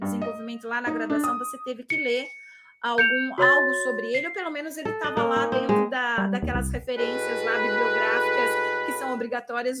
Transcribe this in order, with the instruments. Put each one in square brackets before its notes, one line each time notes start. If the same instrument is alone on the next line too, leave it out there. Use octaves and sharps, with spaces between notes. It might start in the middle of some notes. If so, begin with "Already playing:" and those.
[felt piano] G2
D#5
D#4
D4
D#6
[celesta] C#7
G6 C#7 F7
F#4 C#5 C6 A6
C7
[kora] A4
D#5
A#3
D#4
C4
G#3
[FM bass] G3
D#2
C2
[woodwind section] A2 G#3 F#4 A4 B4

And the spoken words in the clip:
desenvolvimento lá na graduação, você teve que ler algum algo sobre ele, ou pelo menos ele estava lá dentro da, daquelas referências lá bibliográficas que são obrigatórias